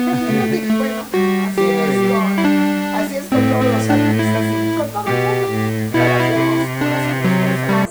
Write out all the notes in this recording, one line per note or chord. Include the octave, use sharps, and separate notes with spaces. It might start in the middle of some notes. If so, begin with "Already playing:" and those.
Already playing: B3
A3
A3
G3 F#4
G3 G4
E4
D4
A2 C4
C4
D4
E4
B2 G4
A2
B2 E4
F#4
E4
C3
D4
F#3
G3